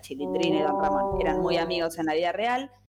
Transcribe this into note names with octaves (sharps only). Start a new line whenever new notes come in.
F#3
G3
F#3
E3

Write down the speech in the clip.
Chilindrina y Don Ramón, eran muy amigos en la vida real,